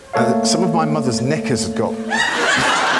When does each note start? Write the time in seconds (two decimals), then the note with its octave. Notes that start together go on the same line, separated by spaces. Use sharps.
0.13 A3 A#3 A4 C#5 F5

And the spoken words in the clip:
uh, some of my mother's knickers had got